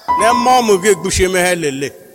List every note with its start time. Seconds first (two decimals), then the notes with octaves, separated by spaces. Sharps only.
0.08 B5
0.19 C6
0.30 B5